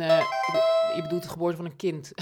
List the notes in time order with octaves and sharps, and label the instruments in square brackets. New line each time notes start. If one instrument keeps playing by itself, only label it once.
[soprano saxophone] E5
C6
G5
C6
E5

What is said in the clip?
Uh, je bedoelt de geboorte van een kind.